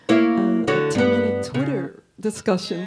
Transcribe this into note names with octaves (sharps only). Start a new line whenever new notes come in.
A#3 E4 C#5
D3 F#4 C#5
G2 B3
C#3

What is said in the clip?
uh, a ten minute Twitter discussion, yeah.